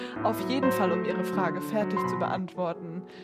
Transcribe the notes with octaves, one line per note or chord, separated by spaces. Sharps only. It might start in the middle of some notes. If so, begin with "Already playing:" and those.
Already playing: B3
A2
F#3
F#3 C5
A3
F#3
D3
D3
F#3
C6
B2 B5